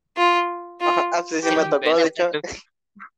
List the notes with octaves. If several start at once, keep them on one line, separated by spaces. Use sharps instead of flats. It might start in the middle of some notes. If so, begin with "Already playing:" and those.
F4
F4
G4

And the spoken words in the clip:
Ajá, ah, sí, sí, me tocó, de hecho.